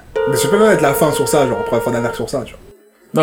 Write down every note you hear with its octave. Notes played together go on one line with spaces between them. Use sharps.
A4 A#4 C5